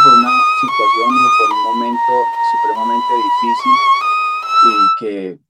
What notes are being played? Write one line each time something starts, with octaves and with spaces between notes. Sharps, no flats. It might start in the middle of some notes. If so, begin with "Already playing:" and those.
Already playing: E6
D#6
C#6
D#6
B5
A#5
A#5
B5
C#6
D#6
E6